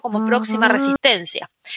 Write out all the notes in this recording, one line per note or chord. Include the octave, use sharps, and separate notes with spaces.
G#3
A3
A3
B3
C#4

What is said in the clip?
como próxima resistencia.